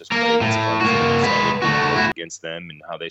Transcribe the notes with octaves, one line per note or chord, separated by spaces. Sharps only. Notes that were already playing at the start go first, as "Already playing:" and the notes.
A#3 A#4
A2
A#3 F#4
G#3 B4
A3 F#4
E4 F#4